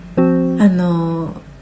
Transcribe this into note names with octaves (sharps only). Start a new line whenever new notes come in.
F3 C4 F#4 C5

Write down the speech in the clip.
あの